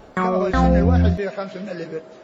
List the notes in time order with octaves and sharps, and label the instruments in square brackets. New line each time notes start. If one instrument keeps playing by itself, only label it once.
[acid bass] F#3 [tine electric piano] C#6 D6
[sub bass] C2 [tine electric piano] F3 F5 [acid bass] C4
[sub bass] E2